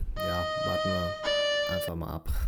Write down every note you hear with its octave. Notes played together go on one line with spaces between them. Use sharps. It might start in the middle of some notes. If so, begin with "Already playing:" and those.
D#5
D5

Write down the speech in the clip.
ja, warten wir einfach mal ab.